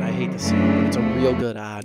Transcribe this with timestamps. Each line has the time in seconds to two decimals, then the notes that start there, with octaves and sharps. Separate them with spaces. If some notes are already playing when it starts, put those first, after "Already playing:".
Already playing: C3 D#3 F#3
0.38 F#2 C#3 E3 A3 D4
0.97 E2 C3 F3 A3